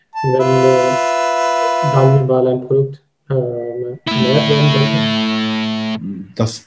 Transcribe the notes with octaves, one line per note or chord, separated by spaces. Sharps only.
A5
F4 B4 E5
A2 E4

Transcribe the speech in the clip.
wenn, äh, sagen wir mal, ein Produkt äh, erneuert werden sollte? Das